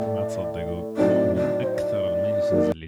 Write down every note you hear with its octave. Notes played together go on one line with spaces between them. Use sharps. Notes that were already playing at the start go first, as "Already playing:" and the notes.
Already playing: A2 A3 D5
A2 F#3 C4 D#4 D5
D5
C5
D5
D#3 F#3 A#3 F#4